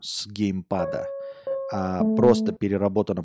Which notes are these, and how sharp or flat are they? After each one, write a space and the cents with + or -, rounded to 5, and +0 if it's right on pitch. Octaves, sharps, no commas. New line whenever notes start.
C#5 -10
C#5 -45
A3 -10